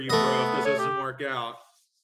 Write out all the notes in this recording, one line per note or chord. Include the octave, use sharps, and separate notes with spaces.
A3 B3 D#5
C#5
G4